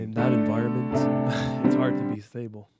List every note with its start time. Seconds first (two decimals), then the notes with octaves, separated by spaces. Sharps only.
0.17 D3 A3 D4 A4
0.91 C3 A3 D4 A4
1.64 D3 G3 C4